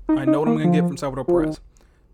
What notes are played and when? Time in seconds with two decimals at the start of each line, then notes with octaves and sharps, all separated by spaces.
0.09 D#4
0.27 D#4
0.46 A#3
0.64 F3
1.28 F3
1.39 D#3